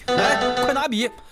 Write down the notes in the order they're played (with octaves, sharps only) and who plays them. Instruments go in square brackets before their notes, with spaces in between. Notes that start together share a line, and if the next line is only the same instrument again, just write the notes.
[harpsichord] B3
G3
A3
B3
B3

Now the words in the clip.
来，快拿笔，